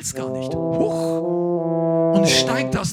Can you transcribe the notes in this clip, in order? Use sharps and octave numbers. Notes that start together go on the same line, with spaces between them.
C3
E3
E3
F3
E3
C3